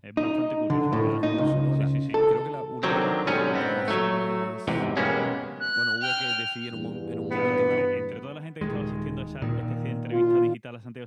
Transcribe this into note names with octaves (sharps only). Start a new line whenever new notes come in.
D#4
D3
A2
D#4
C#2
A4
D3 D#3 F3 F#3 C4
G#2 D3 F#3 G3 C#4 D#4
G#2 B3 C4
F#3 A3
E2 G#2 C3
B2 G3 G#3 A#3 B3 C#4
F#6
G5 F6
E2 G2
B3
D#1 D#3 G#3
A#2 D#3
F4